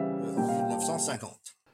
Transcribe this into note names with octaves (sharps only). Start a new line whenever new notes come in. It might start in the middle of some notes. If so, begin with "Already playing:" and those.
Already playing: C#3 E3 G3 E5 F5
A#2 G3 G5
F5
G5
A5
G5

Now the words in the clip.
euh, en 1950.